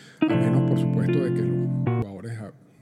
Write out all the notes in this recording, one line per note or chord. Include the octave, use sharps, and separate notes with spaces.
D#4
C3 F3 A3 D4 E4
F4
A#2 F#4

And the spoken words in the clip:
a menos por supuesto de que los jugadores